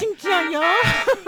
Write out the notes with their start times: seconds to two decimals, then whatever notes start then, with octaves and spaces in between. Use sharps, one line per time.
0.25 D4 G4 A#4
0.61 A4 A#4 E5 G#5 A#5 D6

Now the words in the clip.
金酱油，